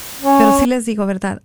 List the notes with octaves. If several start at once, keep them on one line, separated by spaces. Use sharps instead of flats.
C#4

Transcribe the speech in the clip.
Pero sí les digo, ¿verdad?